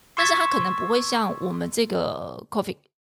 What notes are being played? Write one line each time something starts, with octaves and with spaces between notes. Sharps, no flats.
C6 C#6 E6 G#6 A6 B6